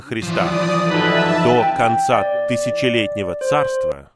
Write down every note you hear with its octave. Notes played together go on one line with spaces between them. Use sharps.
E3 F3 D5 D#6
D#4 F#4 A4 B4 E5 A5
G5
D5
C5